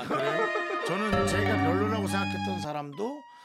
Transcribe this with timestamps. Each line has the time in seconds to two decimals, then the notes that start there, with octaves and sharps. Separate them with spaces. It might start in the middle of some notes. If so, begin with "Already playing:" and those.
0.19 F4 D#5 E5
0.81 D5 A#5
1.13 G2 G3 C#5 F5 E6
1.46 C#4 F#5
2.08 G#5